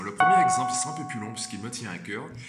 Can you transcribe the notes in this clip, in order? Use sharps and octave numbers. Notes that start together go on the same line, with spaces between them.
F#5 C#6